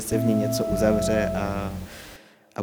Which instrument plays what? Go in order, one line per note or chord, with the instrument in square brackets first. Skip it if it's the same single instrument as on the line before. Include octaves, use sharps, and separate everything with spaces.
[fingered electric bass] A#2 C4 [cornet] E5
[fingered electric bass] F1 F#3